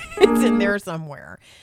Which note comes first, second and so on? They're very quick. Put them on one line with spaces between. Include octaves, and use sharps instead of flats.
G#4 D4 A#3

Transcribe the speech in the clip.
it's in there somewhere.